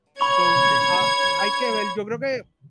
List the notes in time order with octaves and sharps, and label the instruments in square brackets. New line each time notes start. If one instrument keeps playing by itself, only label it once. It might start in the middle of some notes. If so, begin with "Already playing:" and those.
[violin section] C#5 G#6 [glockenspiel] B5 C#6 F7